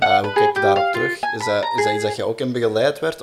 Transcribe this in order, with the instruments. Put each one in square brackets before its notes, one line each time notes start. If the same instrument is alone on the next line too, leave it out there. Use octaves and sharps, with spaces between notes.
[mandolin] F#5
B4
G#4
G4
F5
F4
G#5
B5
A#5
G#4